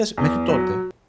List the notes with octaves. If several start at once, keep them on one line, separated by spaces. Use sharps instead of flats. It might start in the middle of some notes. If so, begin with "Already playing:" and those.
E2
F#3